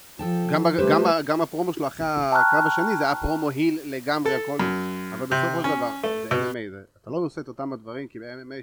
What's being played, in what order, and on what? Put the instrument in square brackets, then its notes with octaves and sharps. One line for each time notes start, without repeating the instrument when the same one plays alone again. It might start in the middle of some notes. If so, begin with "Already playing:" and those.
[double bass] F3 [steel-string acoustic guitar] A4 G5 A5
[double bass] G3 A3 [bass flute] G4 [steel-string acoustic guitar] B4 C5
[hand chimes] G5 A5 A#5 C#6 F6 F#6
[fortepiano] A4
F#2
C3
C#4
A3
B2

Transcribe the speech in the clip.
גם, גם, גם הפרומו שלו אחרי הקרב השני זה היה פרומו היל לגמרי הכל אבל בסופו של דבר זה MMA זה, אתה לא עושה את אותם הדברים כי ב-MMA